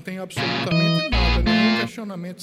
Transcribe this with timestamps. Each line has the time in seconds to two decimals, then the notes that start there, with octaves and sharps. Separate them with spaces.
0.37 A#2 C#3
0.71 E3 D#5
1.13 A#1 B3 G#4
1.46 A#2 A3 F4